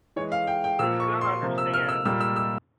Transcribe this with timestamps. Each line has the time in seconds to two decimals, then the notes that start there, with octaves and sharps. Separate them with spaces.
0.16 E3 G#3 C#5
0.32 F5
0.47 G5
0.64 G5
0.79 A#2 F3 A#3 E6
1.00 C#6
1.21 C6
1.42 C3 F3 A#3
1.58 E6
1.74 F6
1.89 E6
2.05 A#2 G3 A#3 E6
2.20 E6
2.36 E6